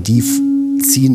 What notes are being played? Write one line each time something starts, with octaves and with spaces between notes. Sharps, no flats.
C#4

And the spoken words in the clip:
die ziehen